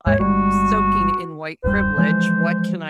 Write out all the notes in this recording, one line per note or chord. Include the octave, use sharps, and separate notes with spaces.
D#2 G#2 G#3 C#5
G1 G3 G#3 F#4
D1 F#2 G3 C5
E3 F3 G#3